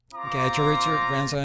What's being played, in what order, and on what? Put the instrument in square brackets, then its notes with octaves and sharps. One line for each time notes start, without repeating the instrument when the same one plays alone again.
[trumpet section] C4 F4 A#5 D6